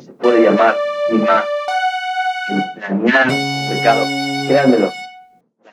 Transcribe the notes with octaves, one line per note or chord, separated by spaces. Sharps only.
D5
F#5
C#3 F#5